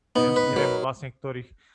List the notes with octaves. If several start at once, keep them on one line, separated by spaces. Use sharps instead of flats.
B3 D#4
B4
F#3 A#4